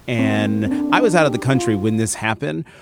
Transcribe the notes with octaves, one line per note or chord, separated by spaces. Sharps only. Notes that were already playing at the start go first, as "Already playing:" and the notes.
C4
A#3
C4
D4
D4
D#4
G4
F4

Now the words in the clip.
And I was out of the country when this happened,